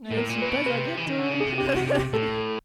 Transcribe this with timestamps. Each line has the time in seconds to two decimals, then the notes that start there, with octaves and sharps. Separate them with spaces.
0.11 A2
0.17 A#4
0.29 A#2
0.42 B4
0.48 B2
0.66 C3 B4
0.97 E3
1.07 D#3
1.18 D3
1.29 C#3
1.39 C3 G#4
1.58 G4
1.77 F#4
1.95 G4
2.13 A2 A4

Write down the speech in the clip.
je ne suis pas un gâteau.